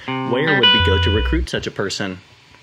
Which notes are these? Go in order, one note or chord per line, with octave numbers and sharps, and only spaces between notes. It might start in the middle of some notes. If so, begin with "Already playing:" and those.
C3
G3
B4
F2
B1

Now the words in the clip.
Where would we go to recruit such a person?